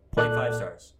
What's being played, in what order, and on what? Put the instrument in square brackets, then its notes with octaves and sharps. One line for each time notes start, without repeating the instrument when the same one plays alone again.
[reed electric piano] C2 A#2 A4 D5 F#6